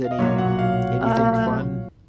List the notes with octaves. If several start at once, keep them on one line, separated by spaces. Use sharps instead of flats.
F5
D#5
B1 A#2 F#3 C#5
F#5
F5